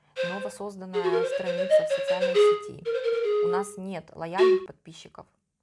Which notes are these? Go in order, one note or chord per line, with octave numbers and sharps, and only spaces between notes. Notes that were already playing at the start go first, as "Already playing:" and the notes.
C5
G#4
F#4
A#4
C5
C#5
C5
C#5
D#5
C#5
C#5
C5
G#4
A#4
C5
A#4
A#4
G#4
F#4